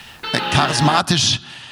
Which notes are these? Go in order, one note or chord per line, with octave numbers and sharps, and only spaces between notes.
A4
F3 G#4
C3
A#2 G#5
D3 A#3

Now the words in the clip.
Äh, charismatisch